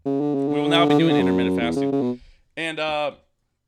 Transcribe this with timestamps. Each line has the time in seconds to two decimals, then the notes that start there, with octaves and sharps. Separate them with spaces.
0.05 C#3
0.21 D3
0.35 C#3
0.48 D3
0.89 D3
0.99 E3
1.10 D3
1.20 F#2
1.61 E2
1.76 C#3
1.92 C#3
2.02 B2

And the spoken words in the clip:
we will now be doing intermittent fasting. And uh,